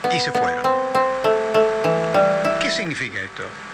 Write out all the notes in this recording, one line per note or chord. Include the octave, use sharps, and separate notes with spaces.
B3
B3
C4
C4
A3
A3
E3
G3
E4